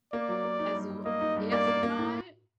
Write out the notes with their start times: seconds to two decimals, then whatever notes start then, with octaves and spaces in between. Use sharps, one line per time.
0.13 A#3 D5
0.29 F#3
0.44 A#3
0.59 D#4
0.75 G2
0.90 G2
1.05 A#3 D#5
1.21 D#4
1.36 G2
1.52 A#3 D5
1.67 A#3
1.83 A#3
1.98 A2